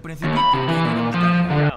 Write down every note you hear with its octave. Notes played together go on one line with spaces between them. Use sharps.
D#2
B5
C3
E3
A#2
F3
D3